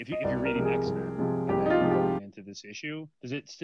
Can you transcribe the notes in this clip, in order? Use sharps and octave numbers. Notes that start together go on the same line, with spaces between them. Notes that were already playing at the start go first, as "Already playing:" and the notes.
D#5
C2 D5
A#4
C3 F3 G#3
G#4
C2
C3 F3 G#3
C2 G4
D#4
F4
C3 F3 G#3
G4